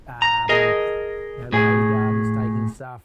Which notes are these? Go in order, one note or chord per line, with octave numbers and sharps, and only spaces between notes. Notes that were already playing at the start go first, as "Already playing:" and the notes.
A#5
G#4 A#4 D#5
A2 G#4